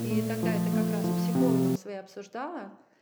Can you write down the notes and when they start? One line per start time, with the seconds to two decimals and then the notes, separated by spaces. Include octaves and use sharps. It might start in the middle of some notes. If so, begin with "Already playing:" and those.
Already playing: A#2
0.11 A3
0.43 F3
0.73 A3
1.04 F3
1.35 C3